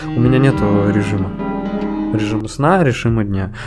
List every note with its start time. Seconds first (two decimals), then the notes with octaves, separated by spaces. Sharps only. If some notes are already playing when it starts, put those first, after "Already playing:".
Already playing: D#3
0.22 G#3 C#4 G#4
0.51 G3
0.61 F3 G#3 C#4 G#4
1.00 G#3 C#4 G#4
1.39 G3 G#3 C#4 G#4
1.65 G#3
1.78 C4 D#4 G4
2.17 C4 D#4 G4